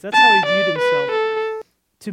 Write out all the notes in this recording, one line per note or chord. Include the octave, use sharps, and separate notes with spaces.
A5
D5
B4
A4